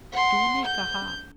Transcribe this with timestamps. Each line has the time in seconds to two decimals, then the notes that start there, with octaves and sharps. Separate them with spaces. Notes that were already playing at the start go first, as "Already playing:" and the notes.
0.12 F#5 C6
0.65 G6